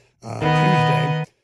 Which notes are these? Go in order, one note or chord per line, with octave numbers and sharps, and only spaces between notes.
D#3 B3 D#5